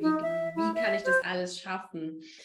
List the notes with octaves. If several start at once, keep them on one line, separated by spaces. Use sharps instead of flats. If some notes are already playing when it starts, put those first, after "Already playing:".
D#4
E5
E4
E5
C5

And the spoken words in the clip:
Wie, wie kann ich das alles schaffen?